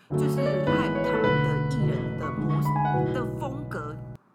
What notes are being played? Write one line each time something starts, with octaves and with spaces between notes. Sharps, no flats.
D2 C#3 F#3 A3
C#5
D5
C#5
G#1 G#2 E3 G#3 B3 B4
C#5
B4
A4
E1 D2 D3 A3 B4
F#1 E2 B2 F#3 A3
C#6
D2 D3 G#3
C#6
B5
G#5
F#5
B1 A2 F#3 B4